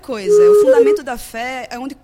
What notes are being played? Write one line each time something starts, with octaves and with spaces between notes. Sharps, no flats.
G#4
C5
A#4
G#4